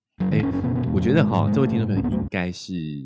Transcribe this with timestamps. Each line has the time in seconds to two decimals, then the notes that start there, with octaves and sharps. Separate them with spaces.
0.20 F#1 F#3
0.31 D#3
0.43 F#1 C#4
0.53 C#4
0.64 B2 B3
0.75 B3
0.86 E2 G#3
0.97 F#3
1.08 G#1 G#3
1.30 G#2
1.47 G#3
1.52 G#1 A3
1.75 G#2
1.96 C#2 C#4
2.04 B3
2.12 A3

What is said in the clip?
哎，我觉得哈、这位听众朋友应该是